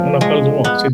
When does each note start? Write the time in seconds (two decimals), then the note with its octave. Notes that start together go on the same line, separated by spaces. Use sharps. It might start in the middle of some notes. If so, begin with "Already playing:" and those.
Already playing: F3
0.21 G#3
0.64 B3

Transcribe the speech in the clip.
on n'a pas le droit. C'est